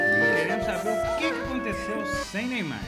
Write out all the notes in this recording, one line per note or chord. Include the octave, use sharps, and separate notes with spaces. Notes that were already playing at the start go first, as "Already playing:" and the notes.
Already playing: D4 F4 G4 D5
G4
A#4
A4
F4 E5
F4 E5
E4 C#5
A#4
C#5
D4